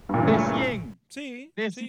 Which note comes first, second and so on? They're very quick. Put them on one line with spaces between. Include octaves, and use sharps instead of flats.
G2 A#2 E3 C#3 A3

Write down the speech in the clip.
de 100, Sí, de sí.